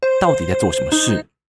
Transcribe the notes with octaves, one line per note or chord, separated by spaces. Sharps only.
C5
D#4